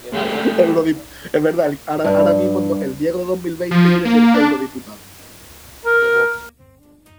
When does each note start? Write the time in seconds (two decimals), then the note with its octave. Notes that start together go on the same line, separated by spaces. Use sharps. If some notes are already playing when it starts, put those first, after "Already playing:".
0.13 G#3 A3 G4
2.04 G2
3.71 F3
4.05 A#3
4.34 D4
5.86 A#4